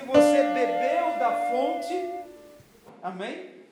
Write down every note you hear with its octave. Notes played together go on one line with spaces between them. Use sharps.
D4 F5